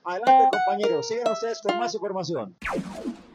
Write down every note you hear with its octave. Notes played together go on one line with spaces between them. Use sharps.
C4
F#5
A#4
E5
F4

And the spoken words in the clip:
Adelante compañeros, sigan ustedes con más información.